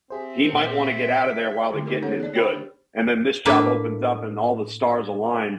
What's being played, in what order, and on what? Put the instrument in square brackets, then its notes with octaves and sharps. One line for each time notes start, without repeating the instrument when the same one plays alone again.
[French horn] C4 [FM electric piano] G4 G#4 C5 [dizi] E5
[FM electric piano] A#2 [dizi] E5
[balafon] D3 D#3 A3 E4 G4
A3 D#4 F4 G4 A#4
B3 C#4 G4 A4 C#5 F#5
G#4 D5
C#5 G5 B5
D4 G4 C5
[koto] A2 A#3 D4 B4 E5